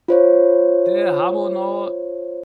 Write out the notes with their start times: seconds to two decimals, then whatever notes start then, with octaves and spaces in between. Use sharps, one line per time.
0.08 F4 C5 C#5